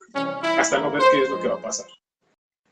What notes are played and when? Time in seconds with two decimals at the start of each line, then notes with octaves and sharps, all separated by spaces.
0.14 C3 E3 G3 C#4
0.42 E4
0.71 G#2 E3 A#3
0.99 C5
1.27 G2 F3 G#3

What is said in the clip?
hasta no ver qué es lo que va a pasar.